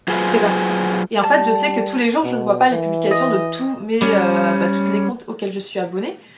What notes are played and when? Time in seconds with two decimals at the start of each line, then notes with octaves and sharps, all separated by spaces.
0.08 F#3 F4 G#4 B4 C5
1.23 G3 A5
2.24 B2
2.71 E3
3.11 D#5
4.02 G3 C#4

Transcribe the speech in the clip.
C'est parti. Et en fait, je sais que tous les jours, je ne vois pas les publications de tous mes, euh, bah, toutes les comptes auxquels je suis abonnée,